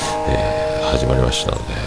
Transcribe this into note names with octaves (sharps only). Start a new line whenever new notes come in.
D#3 G#5